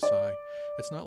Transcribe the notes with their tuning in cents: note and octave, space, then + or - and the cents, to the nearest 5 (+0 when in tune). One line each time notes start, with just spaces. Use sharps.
D5 +0